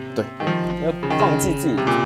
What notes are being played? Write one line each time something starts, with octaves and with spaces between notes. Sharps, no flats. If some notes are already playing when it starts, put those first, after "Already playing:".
Already playing: C3
D#3
F3
C#3
D#3
C#3
C3
A#2